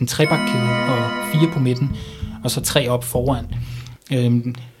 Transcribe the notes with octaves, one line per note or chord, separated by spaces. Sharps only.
G#3 B3 F4 D#5 B5 C#7
D3
A3
E1
E1
B2